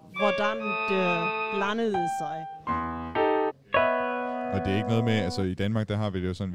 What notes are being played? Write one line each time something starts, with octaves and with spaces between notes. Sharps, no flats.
C#5 D6
A3 D#6
G5
E2 C6
D#4 G4 A4
B3 B4 C#5 D#5 E5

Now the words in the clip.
hvordan det blandede sig. Og det er ikke noget med, altså i Danmark, der har vi det jo sådan,